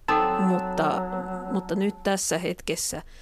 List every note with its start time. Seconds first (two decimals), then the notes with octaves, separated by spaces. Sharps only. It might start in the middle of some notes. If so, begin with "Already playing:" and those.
0.08 F#3 C4 D#4 A4 F#5 A5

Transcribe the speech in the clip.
mutta, mutta nyt tässä hetkessä